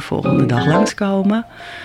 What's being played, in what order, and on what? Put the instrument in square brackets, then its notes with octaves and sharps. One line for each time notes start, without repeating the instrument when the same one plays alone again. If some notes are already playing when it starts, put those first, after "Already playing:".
[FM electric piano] F2 G#2 G3 C4 C#4 D#6
D3 D#3 F#3
F2 C3 G#4 F#5 G#6 A6
B3 D4 E4 A4 C5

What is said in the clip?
volgende dag langskomen.